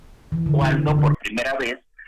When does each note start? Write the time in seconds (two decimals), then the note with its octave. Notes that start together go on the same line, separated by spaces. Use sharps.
0.32 E3
0.46 D3
0.61 C3
0.88 D3
0.98 D3